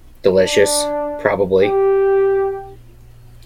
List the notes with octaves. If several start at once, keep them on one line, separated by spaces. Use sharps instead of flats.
D4
G4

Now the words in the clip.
Delicious, probably.